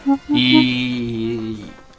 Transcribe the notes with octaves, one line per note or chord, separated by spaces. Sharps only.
C#4
D4
D#4